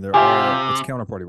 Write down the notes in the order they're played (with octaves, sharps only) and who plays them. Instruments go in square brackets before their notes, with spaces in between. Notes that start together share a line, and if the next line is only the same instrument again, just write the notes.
[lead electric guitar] C3 [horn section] F4 G4 [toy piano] E5 G#5